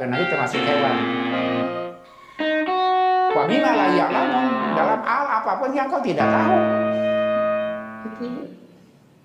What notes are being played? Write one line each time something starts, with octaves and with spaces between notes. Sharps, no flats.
G4 F5
A#3 C4 C#4 F4 F#4 A4
G#4
F3 D#5
D#4
F#4
A4
D#4
D3
C3
D2
A2 D#5